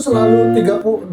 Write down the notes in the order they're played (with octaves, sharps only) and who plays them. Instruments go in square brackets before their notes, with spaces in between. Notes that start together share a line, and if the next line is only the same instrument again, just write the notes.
[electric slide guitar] A#2 [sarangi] F4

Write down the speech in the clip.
selalu 30